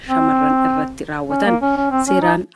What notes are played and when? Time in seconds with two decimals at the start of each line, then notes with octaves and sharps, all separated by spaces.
0.07 C4
1.29 C#4
1.45 A#3
1.61 C#4
1.77 C#4
1.91 C4
2.07 C#4
2.22 D#4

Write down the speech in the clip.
shamarran irratti raawwatan seeraan